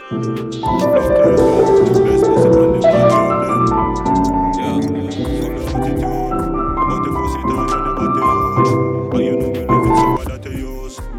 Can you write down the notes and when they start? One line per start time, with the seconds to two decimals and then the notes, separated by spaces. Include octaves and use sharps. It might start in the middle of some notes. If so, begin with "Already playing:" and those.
Already playing: D6
0.11 C2 B2 A3 E4
0.63 A5
0.67 C2 C3 F#3 C4 E4 B5
0.81 D5
0.95 C5
1.10 D5
1.23 C2 C3 F#3 C4 E4 B4
1.38 A4
1.52 G4
1.59 A4
1.66 G4
1.80 C2 B2 F#3 A3 E4 F#4
1.94 G4
2.08 G4
2.22 A4
2.36 C2 B2 F#3 A3 E4 B4
2.84 E5
2.93 B2 F#3 A3 E4 D5
3.02 D6
3.11 C6
3.30 E6
3.49 B2 F#3 A3 E4 D6
3.71 A5
3.77 B5
4.05 F#2 D3 A3 A5
4.33 A5
4.62 F#2 D3 A3
5.18 C3 E3 B3 D4
5.74 C3 E3 B3 D4 G5
6.03 F#5
6.31 E2 C3 G3 D4 E6
6.54 D6
6.59 E6
6.77 C6
6.87 E2 C3 G3 D4 D6
7.15 B5
7.43 C2 C3 G3 C6
7.58 D6
7.72 E6
7.86 D6
8.00 C2 C3 G3 D6
8.22 C6
8.28 D6
8.56 C2 C3 G3 B3 C6
9.13 C2 C3 G3 B3
9.69 C2 B2 A3 E4 C6
9.90 A5
9.97 B5